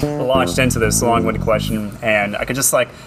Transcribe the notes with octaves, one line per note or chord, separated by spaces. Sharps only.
D3
F2
E1
A1
A2
F2
F1
G#1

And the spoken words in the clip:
launched into this long-winded question, and I could just like